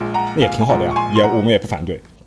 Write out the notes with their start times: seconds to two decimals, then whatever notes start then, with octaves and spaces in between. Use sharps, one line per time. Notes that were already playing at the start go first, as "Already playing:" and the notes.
Already playing: A#1 A#2 F3 G#3
0.14 F#5 A#5
0.42 F5 G#5
0.61 G#5
0.69 A#1 A#2 F3 G#3 F#5 A#5
0.91 C#6
0.96 G#5 C6
1.15 C6
1.23 F#5 A#5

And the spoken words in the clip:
那也挺好的呀，也我们也不反对，